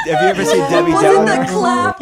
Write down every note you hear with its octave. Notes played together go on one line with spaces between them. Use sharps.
D#5
D2
A#4
C#4
F4
E4
G4
A3
C4
F#3
B3
G#2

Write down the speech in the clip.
Have you ever seen Debbie Downer? Was Downer? it the clap?